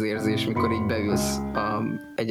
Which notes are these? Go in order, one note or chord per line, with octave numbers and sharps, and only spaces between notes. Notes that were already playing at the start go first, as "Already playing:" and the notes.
F1 A2
F#1 B5 C6 C#7
C#2 G#3
D4 G6